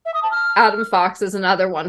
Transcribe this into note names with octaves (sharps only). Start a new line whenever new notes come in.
E5
D#6
A5
F6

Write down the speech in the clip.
Adam Fox is another one.